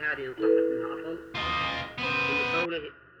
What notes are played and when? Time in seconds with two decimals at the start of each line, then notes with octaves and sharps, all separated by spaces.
0.38 E4 A4 B4
1.35 F4 D#5
1.98 B3 C5